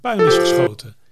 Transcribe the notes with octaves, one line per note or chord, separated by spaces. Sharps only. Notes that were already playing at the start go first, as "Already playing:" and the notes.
A4
F3 G4